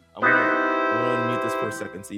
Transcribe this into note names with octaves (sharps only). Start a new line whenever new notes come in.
B3 D#4 E4 G4 C5